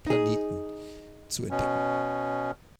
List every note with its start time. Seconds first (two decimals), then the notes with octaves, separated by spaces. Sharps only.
0.06 D#4 G#4
1.51 B2 C#4